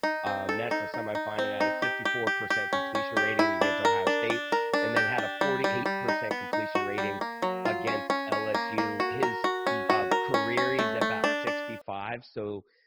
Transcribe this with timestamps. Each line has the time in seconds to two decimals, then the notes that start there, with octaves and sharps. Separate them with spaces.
0.03 D#4
0.26 C4
0.49 A4
0.71 D#4
0.94 D#4
1.15 D#4
1.39 C4
1.60 D#4
1.82 G4
2.05 G4
2.27 G4
2.50 G4
2.73 C#4
2.95 C#4
3.17 G4
3.39 E4
3.61 D4
3.85 A#4
4.07 D4
4.30 D4
4.52 A#4
4.74 D4
4.96 G4
5.18 D4
5.41 G3
5.64 G3
5.86 G3
6.08 D#4
6.31 B3
6.53 D#4
6.75 F#4
6.98 G3
7.21 A#3
7.42 F#3
7.65 F4
7.87 C#4
8.10 C#4
8.32 C#4
8.55 A#3
8.78 A#3
9.00 F#4
9.23 A#4
9.44 F#4
9.67 C#4
9.90 F#4
10.11 A#4
10.34 C#4
10.57 C#4
10.79 A3
11.01 A3
11.24 D4
11.47 D4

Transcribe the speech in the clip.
Um, national semifinal had a 54% completion rating against Ohio State, and then had a 48% completion rating against LSU. His uh, career is about 65, so